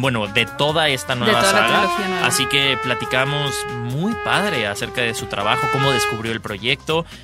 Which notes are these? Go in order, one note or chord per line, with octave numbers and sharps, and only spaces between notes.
C#4
D4
E4
F4
F#4
G#4
A4
G#4
G#4
G4
A4
G#4